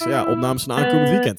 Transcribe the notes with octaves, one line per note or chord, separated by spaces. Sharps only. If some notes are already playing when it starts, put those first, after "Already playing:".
Already playing: E4
B3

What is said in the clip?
Ja, opnames van aankomend weekend.